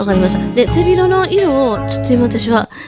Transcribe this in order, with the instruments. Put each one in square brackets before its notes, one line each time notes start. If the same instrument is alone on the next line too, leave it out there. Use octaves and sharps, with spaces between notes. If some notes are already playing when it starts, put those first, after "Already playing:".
[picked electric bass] B1 E3 G#3 [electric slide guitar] F3 C#4 G#4 [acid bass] D#4
[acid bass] C2 [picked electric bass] A#2 E3 [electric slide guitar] G#4
[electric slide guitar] A4 E5
[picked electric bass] G#1 [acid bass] C#4
[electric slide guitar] F#2 G#3